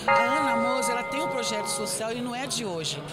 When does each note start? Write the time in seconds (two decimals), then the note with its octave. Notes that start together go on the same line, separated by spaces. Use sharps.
0.08 C#5 G#5 A#5 D#6 F6 C7